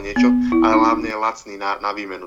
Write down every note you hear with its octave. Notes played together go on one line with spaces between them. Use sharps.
B3
E4
D#4